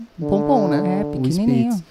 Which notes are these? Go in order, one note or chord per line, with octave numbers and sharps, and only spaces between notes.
D3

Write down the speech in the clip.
um pompom, né? É, pequenininho.